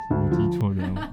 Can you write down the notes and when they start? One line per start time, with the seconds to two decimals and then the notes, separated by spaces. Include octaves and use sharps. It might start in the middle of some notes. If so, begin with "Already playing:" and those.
Already playing: A5
0.10 D2
0.31 F3